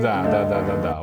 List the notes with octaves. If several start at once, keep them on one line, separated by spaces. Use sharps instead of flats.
C#3
D2 D3 D#5
D#5
D#2 D#3 B4
B4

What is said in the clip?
Да, да. да, да, да, да,